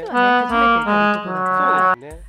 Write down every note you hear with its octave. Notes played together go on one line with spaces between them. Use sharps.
B3
A#3
G#3
F#3